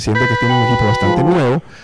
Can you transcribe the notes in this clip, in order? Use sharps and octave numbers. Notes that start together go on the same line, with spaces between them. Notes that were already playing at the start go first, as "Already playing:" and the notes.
B4 G6 B6
F#4 G5 F#7
G#2 F3